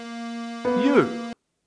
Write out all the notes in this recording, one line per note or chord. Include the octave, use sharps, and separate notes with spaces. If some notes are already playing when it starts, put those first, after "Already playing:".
Already playing: A#3
B3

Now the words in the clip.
You.